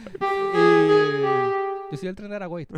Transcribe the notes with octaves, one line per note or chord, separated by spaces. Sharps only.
G4
G#4
G#4
G4